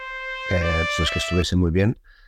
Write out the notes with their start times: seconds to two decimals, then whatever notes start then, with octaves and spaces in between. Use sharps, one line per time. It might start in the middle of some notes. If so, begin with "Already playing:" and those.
Already playing: C5
0.62 D5
1.07 E5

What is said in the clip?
eh, pues que estuviese muy bien.